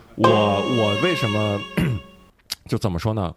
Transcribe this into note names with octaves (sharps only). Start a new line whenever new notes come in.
F#3 G#3 C5 C#5 F7